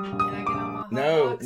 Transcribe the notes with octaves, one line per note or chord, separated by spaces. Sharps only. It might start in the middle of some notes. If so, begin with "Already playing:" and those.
Already playing: G3 D#6
A#1
D#6
A#1
D6
A#1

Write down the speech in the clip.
Can I get on my no, box?